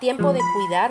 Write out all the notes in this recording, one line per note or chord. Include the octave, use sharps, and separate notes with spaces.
F3 G#3
B5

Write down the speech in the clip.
tiempo de cuidar